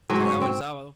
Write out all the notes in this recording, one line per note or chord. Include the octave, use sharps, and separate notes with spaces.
G#2 F#3 C#4
C#4
C4